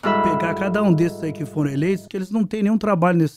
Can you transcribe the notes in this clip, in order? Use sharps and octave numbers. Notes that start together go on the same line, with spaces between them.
G#2 G3 F4 A4 E5 B5